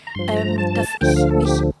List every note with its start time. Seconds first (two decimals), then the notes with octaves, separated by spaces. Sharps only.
0.07 A#5
0.15 G2 F3 C6
0.37 A#5
0.58 A5
1.01 D2 D3 F3 G5
1.16 F5
1.30 A4
1.45 G4